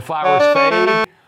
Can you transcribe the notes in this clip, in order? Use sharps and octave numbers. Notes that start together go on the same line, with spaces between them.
F#3
D4
C#4
A3
A3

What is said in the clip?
flowers fade,